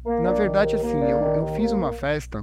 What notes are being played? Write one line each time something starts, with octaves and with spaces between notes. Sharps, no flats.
A#3
D4
D#3
D#2
A#3
D4
D#3
D#2
A#3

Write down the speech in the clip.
Na verdade, assim, eu, eu fiz uma festa